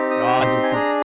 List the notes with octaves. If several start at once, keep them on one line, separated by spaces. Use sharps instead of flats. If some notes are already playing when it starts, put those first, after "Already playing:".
Already playing: C4 D#4 G4
D#6
C6
G#5
D4 G#4 A#5